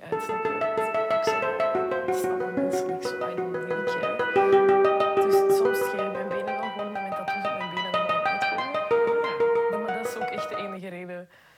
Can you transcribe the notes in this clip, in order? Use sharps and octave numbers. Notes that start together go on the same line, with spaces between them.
A4
A4
A4
E5
A4
E5
E5
A4
C5
E5
F#4
C5
F#4
F#4
B4
C#4
F#4
F#4
B4
D#5
F#4
B4
B4
B4
D#5
B4
G4
G4
G4
D#5
D#5
G4
G4
G4
B4
B4
D#5
C5
C5
G5
B5
D#5
G5
D#5
G5
D#5
B5
B5
D#5
D#5
G5
G5
C6
D#5
A#4
A#4
C6
A#4
A#4
D#5
F#5
B4
F#5
D#5
D#5